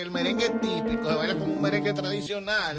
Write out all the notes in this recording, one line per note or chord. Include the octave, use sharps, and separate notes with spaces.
C4
A#3
A3
A#3
A3
A#3
A3
D#3
D#3
D3